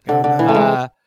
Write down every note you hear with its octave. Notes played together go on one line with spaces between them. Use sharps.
D3
D3
E3
A3
G#3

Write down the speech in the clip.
Oh no. Uh,